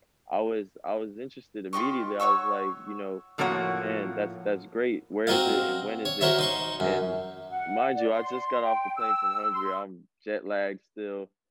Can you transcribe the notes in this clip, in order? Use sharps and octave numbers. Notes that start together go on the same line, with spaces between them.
F4 G4 D#5 C#6
F#4 C#5 C#6 E6
A2 F3 A#3 F#4 C#5 F#5
C4 F#4 A#4 D#5 F5
C#5
F#4 A#4 C5 C#5 E5
D#4 C6 C#6
F#2
F#5
D5
C6
G5
E6
C6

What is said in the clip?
I was I was interested immediately. I was like, you know, man, that's that's great. Where is it and when is it? And mind you, I just got off the plane from Hungary. I'm jet lagged still.